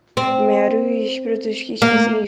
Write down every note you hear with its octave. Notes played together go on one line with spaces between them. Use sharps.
C4
A#3